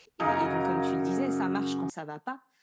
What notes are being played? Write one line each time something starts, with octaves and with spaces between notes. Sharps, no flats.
F#2 C#3 D#4 A#4